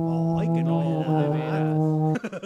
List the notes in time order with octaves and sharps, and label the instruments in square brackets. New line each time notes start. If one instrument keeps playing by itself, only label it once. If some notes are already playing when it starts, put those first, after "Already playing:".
Already playing: [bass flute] E3
D#3
D#3
D3
D#3